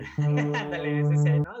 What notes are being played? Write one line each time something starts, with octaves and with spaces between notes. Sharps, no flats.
D3